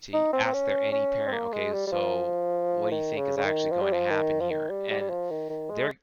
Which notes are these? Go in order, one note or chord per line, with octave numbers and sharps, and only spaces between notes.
D#4
C4
C4
C#4
C#4
C4
A#3
G#3
G3
G3
F3
D#3
C#3
C#3
D#3
F3
G3
F3
D#3
F3
D#3
G3
G3
G3
F3
D#3
D#3
G#3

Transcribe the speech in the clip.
to ask their NE parent, okay, so what do you think is actually going to happen here? And they're